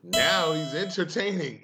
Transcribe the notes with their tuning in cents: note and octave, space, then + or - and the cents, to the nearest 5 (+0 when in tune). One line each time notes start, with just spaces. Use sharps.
E5 +0 B5 +30